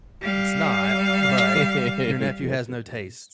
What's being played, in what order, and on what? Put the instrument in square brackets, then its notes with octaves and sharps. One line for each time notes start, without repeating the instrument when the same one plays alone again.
[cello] G3 F5